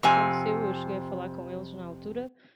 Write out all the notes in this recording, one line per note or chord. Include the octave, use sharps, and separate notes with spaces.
F2 C3 G#5